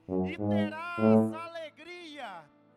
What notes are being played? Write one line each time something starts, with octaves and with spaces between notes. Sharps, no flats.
F#2
G#2
A2